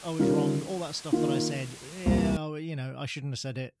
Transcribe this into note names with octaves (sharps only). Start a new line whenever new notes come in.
D#3 G3 C#4 F4 A#4
D#3 A#3 F4 A#4
C2 A#2 G3 A#3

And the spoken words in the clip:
I was wrong. All that stuff that I said. Yeah, you know, I shouldn't have said it.